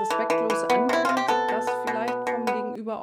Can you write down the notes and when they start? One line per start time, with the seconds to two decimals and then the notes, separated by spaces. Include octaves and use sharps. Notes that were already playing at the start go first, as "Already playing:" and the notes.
Already playing: A4
0.10 E3
0.30 E3
0.50 E3
0.70 B3
0.89 C3 E4
1.05 C3 F4
1.17 G4
1.28 B3 A4
1.48 B2
1.67 B3
1.87 B2
2.08 B3
2.27 B2
2.47 B3